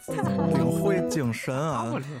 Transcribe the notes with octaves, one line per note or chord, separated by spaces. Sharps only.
C4
G2
E3
E3
G3
E4
B3